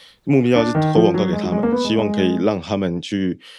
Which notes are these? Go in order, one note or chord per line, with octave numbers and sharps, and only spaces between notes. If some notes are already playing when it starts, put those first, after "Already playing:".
D4
D#3
F3
F#3
G#3
F#3
G#3
A#3
B3
G#3
G#3